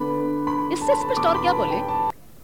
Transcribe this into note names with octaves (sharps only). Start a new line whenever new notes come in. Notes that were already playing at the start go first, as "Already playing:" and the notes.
Already playing: D3 B3 D4 B5
B5
A5
B5
A5
E2 B2 B3 D4 D6
B5
B5
A5
G5
A5